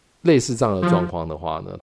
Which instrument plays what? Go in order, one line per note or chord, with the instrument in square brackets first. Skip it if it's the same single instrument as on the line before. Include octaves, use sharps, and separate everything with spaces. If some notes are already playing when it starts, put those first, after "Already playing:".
[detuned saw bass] F3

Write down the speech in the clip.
类似这样的状况的话呢，